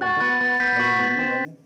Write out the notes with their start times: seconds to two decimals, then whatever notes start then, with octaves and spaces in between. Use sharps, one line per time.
0.01 F#4 F#6 A6
0.20 B3 F#6 A6
0.40 B3 F#6 A6
0.60 B3 G6 B6
0.79 F#4
0.99 B3
1.19 C4